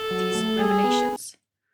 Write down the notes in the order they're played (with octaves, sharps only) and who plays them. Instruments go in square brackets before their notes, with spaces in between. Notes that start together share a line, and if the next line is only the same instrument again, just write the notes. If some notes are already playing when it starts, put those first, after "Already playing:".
Already playing: [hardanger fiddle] A4
[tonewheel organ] F#3
A3
[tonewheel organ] G3 [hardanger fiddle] G#4
[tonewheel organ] B3